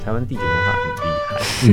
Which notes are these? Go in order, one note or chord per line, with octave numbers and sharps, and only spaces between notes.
B4
D5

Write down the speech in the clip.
台湾地酒文化很厉害，